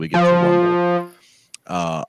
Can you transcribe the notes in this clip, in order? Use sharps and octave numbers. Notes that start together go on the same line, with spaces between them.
F3